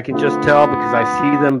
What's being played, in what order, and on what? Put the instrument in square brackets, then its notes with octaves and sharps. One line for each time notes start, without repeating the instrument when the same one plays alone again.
[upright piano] D3 A3 C4 F4 [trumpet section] B3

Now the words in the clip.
can just tell because I see them